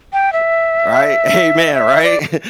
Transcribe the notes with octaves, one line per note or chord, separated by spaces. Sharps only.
G5
E5
E5
D5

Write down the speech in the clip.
right? Amen, right?